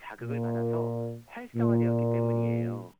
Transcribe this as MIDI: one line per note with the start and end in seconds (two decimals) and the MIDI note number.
0.21 1.16 46
1.55 2.82 46